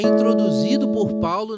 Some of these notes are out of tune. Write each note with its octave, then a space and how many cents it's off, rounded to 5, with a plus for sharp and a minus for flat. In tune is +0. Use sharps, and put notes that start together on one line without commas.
A3 -45 E4 +10 D5 -40